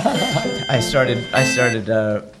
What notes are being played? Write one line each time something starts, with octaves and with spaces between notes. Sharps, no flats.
B3 D4 G6 C7 G7
G3 B3
F3 A3
G3 B3
A3 C4 G6 B6 E7
F4